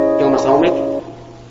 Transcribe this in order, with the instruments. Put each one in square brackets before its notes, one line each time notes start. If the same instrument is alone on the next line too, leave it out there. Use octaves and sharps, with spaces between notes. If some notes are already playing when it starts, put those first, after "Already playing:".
Already playing: [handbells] C#4 E4 G#4 C#5 D#5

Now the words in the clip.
يوم صومك